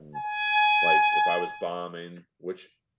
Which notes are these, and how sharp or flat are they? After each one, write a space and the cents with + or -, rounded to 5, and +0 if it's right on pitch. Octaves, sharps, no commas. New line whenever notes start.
G#5 +20